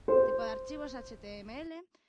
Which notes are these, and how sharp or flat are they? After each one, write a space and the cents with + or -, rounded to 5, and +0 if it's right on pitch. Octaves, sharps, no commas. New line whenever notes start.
C5 -5